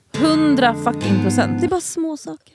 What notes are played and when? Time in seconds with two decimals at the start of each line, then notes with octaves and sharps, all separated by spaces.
0.14 F2 D3 G#3
1.01 G#2 F3 B3 F4